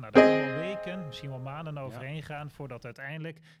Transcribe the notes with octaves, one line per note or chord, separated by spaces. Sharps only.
C4 G#4 D#5